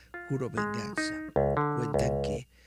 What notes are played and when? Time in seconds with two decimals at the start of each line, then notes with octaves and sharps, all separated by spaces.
0.14 F4
0.57 G#3
0.98 D#4
1.36 C#2
1.57 D3
1.94 C#2